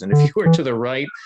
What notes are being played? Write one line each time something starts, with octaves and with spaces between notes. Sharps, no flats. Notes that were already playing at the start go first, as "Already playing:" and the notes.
D3
E3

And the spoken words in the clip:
And if you are to the right